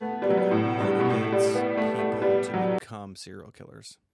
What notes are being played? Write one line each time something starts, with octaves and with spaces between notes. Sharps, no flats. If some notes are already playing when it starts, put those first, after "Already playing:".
Already playing: A3 B3
G3
F#3
G3
A2
G2
B2
A2
A3
G3
B3
A3
A3
G3
F#3